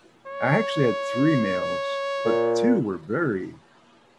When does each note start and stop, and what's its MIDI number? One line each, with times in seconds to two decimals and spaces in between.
0.26 2.66 73
2.25 2.75 46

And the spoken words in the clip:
I actually had three males, but two were very,